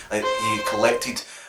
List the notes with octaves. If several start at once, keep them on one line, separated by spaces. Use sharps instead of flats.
C5